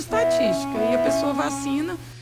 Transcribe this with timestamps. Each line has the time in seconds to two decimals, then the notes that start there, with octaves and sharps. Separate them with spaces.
0.10 B3 E4
0.43 C#4
0.74 B3 E4
1.06 C#4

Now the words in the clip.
estatística e a pessoa vacina